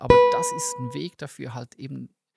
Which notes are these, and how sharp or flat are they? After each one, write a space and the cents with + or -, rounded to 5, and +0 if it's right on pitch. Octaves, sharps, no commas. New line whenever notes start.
B4 -15